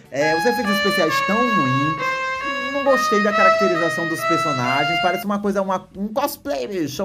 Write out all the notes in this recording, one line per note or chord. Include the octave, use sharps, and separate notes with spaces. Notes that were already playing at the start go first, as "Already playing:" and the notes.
G#5
D5
C#5
C5
C#5
D#5
E5
D#5
E5
F5